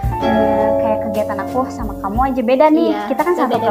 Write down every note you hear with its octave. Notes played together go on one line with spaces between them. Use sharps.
F#2 C#4 F4 E5 G5